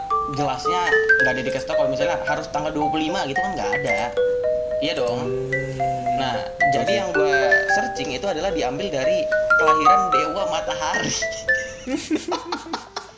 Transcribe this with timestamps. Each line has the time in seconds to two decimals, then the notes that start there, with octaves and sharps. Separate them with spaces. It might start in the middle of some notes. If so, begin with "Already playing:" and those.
Already playing: G5
0.10 A4 D6
0.38 F#5
0.65 A4 D#6
0.87 A#6
0.92 A4 A6
1.09 G6
1.19 C5 G#6
1.47 C5
1.73 D#5
2.01 C5
2.27 E5 F#6
2.54 C5
2.81 G5
3.09 C5
3.36 F#5 A#6
3.63 B4
3.73 B6
3.89 D5 C7
4.17 B4
4.44 D#5
4.71 D#5
4.99 B4
5.25 G4
5.52 C5 B6
5.80 F5
6.06 F5
6.34 C5
6.60 F5 B6
6.87 D5
7.14 G4 F#6
7.33 G6
7.42 D5
7.52 A6
7.69 G5 G#6
7.96 B4
8.24 G5
8.50 B4
8.78 D#5
9.04 D#5
9.32 D#5 F#6
9.50 F6
9.59 A#4
9.68 C#6
9.85 F#5 D#6
10.12 C5 E6
10.40 D#5
10.67 C5
10.94 A4 A#6
11.22 E5 B6
11.48 C5 A6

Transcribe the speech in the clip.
jelasnya nggak ada dikasih tahu kalau misalnya harus tanggal 25 gitu kan nggak ada iya dong Hmm, Nah, betul jadi sih. yang gue searching itu adalah diambil dari kelahiran dewa matahari.